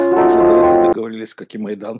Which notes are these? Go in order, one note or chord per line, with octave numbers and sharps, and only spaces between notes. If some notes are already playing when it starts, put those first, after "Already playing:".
Already playing: C#4 F4
F#4
A3 D#4 A4
F3
C4